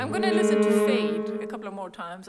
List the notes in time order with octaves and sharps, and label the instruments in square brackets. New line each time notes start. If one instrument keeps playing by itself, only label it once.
[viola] G#3 A3